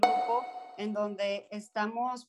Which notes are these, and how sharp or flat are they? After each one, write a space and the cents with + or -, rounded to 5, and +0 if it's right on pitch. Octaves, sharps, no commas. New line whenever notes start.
F#5 -5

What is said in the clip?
grupo, en donde estamos